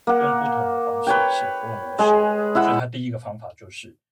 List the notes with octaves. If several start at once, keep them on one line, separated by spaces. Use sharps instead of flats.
A#3 F#5
B4 C#5 G5
G#3 G#4
E4 E5 F#5 B5